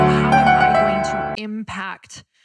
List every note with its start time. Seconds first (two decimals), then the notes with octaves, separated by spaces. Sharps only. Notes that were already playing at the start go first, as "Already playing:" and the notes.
Already playing: D2 D3 F#3 A3 F#5
0.32 G5
0.47 F#5
0.60 F#5
0.75 E5